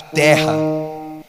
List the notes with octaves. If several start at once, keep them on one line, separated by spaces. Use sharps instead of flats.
D#3